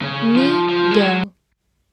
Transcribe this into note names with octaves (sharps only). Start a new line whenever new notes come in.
C#3
F3
F3
G#3
F#3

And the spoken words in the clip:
needle。